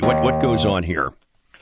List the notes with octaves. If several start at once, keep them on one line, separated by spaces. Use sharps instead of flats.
D#2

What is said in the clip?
What, what goes on here?